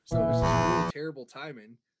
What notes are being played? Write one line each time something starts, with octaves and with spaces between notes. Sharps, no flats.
A#2 E3
E2 F3